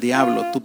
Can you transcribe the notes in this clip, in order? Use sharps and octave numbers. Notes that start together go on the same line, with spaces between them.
F4